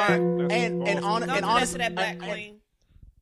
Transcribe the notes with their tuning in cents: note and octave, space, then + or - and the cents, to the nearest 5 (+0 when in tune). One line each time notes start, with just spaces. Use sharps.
F3 +0 F4 +25 B4 +0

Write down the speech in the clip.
fine. That's a and and on. Don't and do that honest, to that black and- queen.